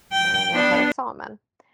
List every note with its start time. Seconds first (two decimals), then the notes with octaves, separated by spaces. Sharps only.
0.13 G5
0.54 B3 D4